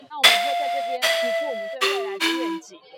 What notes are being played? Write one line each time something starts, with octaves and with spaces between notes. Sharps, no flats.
F5
E5
G4
E4